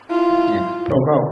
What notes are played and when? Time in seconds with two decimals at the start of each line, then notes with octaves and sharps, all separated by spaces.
0.11 E4 F4